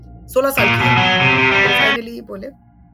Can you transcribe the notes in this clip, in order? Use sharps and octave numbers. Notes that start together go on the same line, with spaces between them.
A#2
B2
F#3
C3
C3
G3
B3
C#4